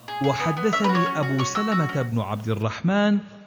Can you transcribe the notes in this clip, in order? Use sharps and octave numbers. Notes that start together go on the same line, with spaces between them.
G#4
G#4
B3
B3
C#4 E5
B4
F#4
C#5
C#4
F#4
C#4 C#6
F#4 E6
F#4
C#4